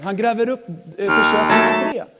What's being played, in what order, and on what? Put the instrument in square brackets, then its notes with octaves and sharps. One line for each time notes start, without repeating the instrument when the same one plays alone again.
[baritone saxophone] D#2 [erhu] F6
[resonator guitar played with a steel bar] F#3 A3 [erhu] A5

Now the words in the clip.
Han gräver upp eh, försök nummer tre.